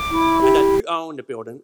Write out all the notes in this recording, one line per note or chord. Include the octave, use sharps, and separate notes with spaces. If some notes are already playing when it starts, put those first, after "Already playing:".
Already playing: D6
E4
G4